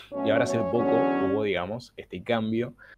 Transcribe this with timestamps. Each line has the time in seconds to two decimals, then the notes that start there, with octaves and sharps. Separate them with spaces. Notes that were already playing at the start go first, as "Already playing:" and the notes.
0.12 B2 F#3 A3 C#4
0.44 C#4
0.75 E2 D3 F#3 C#4